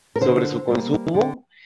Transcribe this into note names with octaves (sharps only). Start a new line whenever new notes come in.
A#4
D3 C5
G3 A#3
D3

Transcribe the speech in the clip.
sobre su consumo